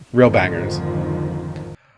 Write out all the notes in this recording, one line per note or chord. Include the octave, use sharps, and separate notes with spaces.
G#1 F2 D3 D#3 F3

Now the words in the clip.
real bangers.